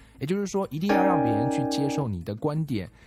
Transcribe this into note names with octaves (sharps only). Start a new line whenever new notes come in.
C#4 D#4 A#4 D5 G5 G#5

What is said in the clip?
也就是说，一定要让别人去接受你的观点。